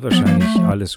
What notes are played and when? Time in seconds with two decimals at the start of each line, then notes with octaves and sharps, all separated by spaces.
0.11 F3 B3
0.25 E3 A#3
0.33 F3
0.40 F#3 A3
0.55 F3